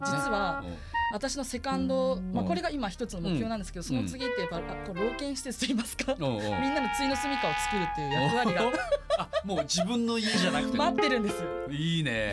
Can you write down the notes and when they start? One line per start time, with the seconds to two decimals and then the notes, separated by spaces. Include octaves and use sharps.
0.01 C#4
0.94 A#5
1.71 F#3
4.20 B4
4.55 D3 A#3
4.96 E4 G4 C5
6.51 A#4 G#5
7.12 B3
8.11 A#5
8.48 G#4 C5
10.34 A3 C4 C#6
10.98 G#4
11.29 F4 A4 C5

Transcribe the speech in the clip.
実は、ね私のセカンド、まあ、うん。これが今一つの目標なんですけど、うん。その次ってやっぱあこう老犬施設といいますか、うんうん。うんみんなの対の住処を作るっていう役割が。おあもう自分の家じゃなくて。待ってるんです。いいね。